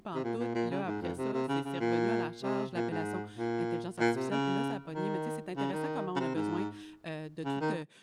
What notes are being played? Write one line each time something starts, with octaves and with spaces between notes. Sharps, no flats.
C3
A#2
A#2
A#2
C#3
G#2
F2
C3
C3
C#3
C#3
A#2
C3
A#2
G#2
A#2
A#2
C3
C#3
D#3
C#3
D#3
C#3
C3
G#2
C#3
D#3